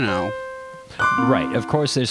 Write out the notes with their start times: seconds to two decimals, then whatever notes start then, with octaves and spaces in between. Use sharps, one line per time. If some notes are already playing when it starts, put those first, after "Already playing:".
0.07 C5
0.99 C6 D6 F#6
1.18 C4 E4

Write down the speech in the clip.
know, Right. Of course, there's